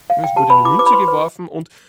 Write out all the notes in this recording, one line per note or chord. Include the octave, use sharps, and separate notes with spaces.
F5
G5
G4 A5
B4 B5
E4 D6
B4 D6
B5
B4 C6
B4